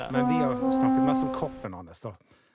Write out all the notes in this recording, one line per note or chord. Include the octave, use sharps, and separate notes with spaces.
B3
C4